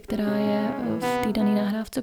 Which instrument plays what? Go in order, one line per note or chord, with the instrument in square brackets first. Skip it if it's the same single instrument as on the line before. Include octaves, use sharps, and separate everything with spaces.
[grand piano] G3
[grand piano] C3 [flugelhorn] C#4
[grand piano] C3
G#3
E3
[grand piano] C3 [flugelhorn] B3
[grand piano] C3
[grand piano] C3 [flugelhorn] B3
[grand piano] G#3